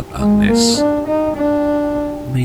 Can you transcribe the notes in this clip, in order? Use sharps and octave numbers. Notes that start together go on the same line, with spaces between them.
G#3
A#3
D4
D#4
D4